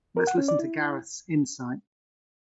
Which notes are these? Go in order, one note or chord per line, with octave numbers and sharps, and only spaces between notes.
A#4
F#5
C#4
D5
E4